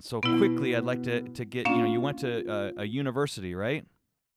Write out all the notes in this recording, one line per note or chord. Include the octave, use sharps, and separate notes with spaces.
B2 B3 E4
A#3 C#4 D4 F4